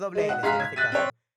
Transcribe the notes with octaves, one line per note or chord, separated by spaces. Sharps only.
G#3 D#4
F#5
G#2 G#4 F5 A#5 F6 B6
G#6
F#6 A6 B6 D#7
C4 C#5